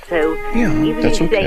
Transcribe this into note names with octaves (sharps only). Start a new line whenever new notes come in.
G#4
D#4